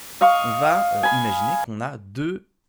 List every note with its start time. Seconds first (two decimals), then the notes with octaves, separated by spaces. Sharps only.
0.21 D#5 F5 C#6
1.03 G#5 B5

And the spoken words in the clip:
on va euh, imaginer qu'on a deux